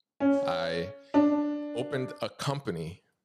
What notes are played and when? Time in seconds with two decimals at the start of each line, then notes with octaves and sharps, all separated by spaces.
0.20 C#4
1.14 D4